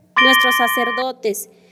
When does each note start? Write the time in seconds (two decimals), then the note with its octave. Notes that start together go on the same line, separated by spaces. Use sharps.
0.17 C6 D6 A6 A#6 D7 G7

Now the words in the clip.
nuestros sacerdotes,